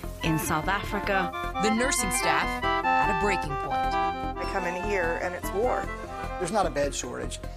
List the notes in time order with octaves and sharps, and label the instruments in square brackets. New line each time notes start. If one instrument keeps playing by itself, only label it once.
[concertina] B5
A3 A5
D4 F4 C6
A3
D4 F4
C4 D6
F4 D6
C4 D6
C6
F4 B5
C6
B3
G5
E4 G4 A5
B5
B3 C6
E4 G4 B5
C4 A5
G4
C4
G4
C4 G5
E4 G4
C4
E4 G4
B3 A5
F4
B3
F4
A3 B5
G5
C4 F5
G4
D5
A3 E5
C5
C4 G4
B4
C4 C5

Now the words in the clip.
in South Africa. The nursing staff at a breaking point. I come in here and it's war. There's not a bed shortage,